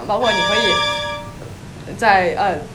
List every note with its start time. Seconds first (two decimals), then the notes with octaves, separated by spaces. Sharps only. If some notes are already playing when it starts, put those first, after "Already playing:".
0.23 D5 A#5 D6 G#6